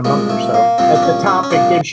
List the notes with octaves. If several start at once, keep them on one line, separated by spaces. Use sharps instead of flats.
C2 A#2 F3 G#3
A3
A#3
C2 A#2 F3 C4
D4
C#4
C#4
C#4
C2 A#2 F3 D4